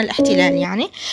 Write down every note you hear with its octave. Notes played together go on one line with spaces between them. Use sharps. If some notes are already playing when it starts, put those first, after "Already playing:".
C#4